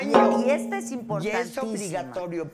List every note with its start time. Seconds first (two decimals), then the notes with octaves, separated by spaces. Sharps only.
0.14 F#3 A3 A#3 G#4 C5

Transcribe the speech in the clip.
es- y- año. y esta es Y es obligatorio